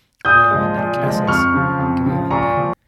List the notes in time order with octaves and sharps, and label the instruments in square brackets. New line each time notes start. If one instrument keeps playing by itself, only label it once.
[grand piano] A#2 D#6 G6
F3 G#3
A#2
F3 G#3
F2 C#6 F6
C#3 F3
F2
C#3 F3
A#2 A#5 C#6
F3